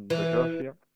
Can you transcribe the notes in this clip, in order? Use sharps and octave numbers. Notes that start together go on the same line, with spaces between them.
E3